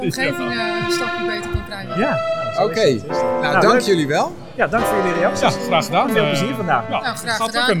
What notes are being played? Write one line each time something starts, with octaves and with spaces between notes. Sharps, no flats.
F4
E5
F3 B3 A4 C5 D5
D#4 F4 G4 B4 C5 D5
G3 C#4
A3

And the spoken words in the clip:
omgeving eh, een stapje beter kan krijgen. Ja, nou, zo Oké, is dat, is dat. nou, dank leuk. jullie wel. Ja, dank voor jullie reacties. Ja, graag gedaan. Veel Eh, plezier vandaag. ja, Nou, graag gedaan.